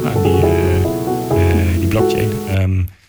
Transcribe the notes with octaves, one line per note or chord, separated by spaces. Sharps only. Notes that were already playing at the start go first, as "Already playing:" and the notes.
Already playing: C#2 B2 F#4 A4
C#2 A4
G#4
F#4
C#2 E4 G#4
F#3
B2 E4
B2 F#4
C#2 E4 G#4
G#2
E3
G#2 F#4 A4
G#3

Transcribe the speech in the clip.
aan die, uh, die blockchain. Um,